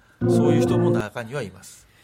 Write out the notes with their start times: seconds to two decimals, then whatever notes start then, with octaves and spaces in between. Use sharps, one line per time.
0.21 A#2 F3 B3
0.33 A#3
0.44 B3
0.55 B3
0.67 A#2 F3 D4